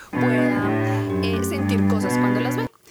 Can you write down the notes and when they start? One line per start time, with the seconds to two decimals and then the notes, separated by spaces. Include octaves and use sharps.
0.13 B2 D4
0.38 D4
0.62 A2 G4
0.86 D4
1.10 F#2 G4
1.33 A3
1.58 G2 D4
1.82 D4
2.05 B2 D4
2.29 D4